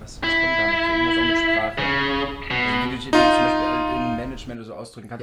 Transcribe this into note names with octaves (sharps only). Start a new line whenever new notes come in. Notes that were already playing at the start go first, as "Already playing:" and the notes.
E4
C#3
B2
D#4 F4